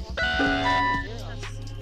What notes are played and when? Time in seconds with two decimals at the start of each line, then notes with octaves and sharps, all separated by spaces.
0.19 E5 F#5 F#6
0.39 C#4 G#4 C5
0.66 B5 A6